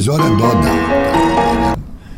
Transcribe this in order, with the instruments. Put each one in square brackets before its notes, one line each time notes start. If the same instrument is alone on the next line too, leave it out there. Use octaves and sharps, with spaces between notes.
[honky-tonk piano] E3 C6
A#3
E2
C#4
E3 A#5
A#3 G#5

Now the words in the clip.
Zoran dodao taj jedan,